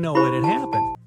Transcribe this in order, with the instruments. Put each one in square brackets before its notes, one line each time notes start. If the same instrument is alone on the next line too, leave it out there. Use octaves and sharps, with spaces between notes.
[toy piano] E4 G4 C5 B5
A5
A5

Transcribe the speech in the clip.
know what had happened,